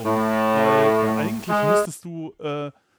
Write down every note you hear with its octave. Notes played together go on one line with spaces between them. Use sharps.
A2
G#3